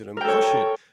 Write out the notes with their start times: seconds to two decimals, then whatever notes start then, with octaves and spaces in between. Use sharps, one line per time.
0.17 A#4
0.21 G5
0.24 A4
0.28 C#5